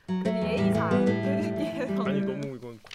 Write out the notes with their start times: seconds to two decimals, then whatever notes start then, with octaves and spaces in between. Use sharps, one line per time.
0.08 F#3
0.25 F#3 A3
0.41 E2
0.57 A2 G3
0.74 E3 A3
0.91 G3 B3
1.06 A2 A3
1.23 G3
1.40 A2
1.56 E3
1.72 E3
1.88 G3
2.05 G3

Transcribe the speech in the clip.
그래도 예의상 대들기에서는 아니 너무 이건